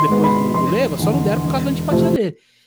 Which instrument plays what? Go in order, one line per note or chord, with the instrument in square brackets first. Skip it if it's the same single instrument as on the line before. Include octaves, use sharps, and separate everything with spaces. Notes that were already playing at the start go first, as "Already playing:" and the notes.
Already playing: [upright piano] G#1 C6
G#2 G#3 B3
B5
F1 C6
E2 D3
E1
C3 F3 A3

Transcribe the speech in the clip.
depois do, do Leva, só não deram por causa da antipatia dele.